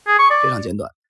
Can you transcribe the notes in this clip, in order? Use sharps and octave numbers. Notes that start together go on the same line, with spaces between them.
G#4
C#6
D5